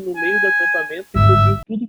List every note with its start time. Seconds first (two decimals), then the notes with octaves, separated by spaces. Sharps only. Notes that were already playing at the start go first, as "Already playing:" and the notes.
0.17 G#5
1.16 G1 G#2 E5